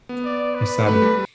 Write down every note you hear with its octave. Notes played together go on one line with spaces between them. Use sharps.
B3
D5
B4
A3 B4
G3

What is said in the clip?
Mas sabe,